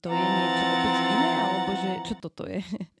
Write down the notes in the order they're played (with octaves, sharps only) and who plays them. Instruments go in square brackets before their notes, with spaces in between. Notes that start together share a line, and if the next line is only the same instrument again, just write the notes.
[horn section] E3 F3 A#5 [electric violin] C4 A6 [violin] F#5